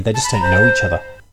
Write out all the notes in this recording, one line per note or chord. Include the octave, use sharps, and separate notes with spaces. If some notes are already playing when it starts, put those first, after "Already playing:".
A5
B5
A#5
C5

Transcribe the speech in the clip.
They just don't know each other,